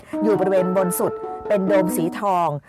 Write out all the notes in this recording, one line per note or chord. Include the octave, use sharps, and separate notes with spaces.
D#4
F#4
A4
A4
A4
F#4
A4
D#4
B3